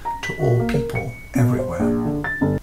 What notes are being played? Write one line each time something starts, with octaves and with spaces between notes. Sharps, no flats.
A#5
B6
F#4
A#3
A#4
C#7
B2
C5
A#1
D3
A6
G1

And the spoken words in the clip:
to all people everywhere